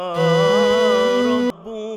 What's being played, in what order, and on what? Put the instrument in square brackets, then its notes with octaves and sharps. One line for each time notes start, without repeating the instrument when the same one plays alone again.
[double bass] E3 [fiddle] B4
[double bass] G#3
A3
B3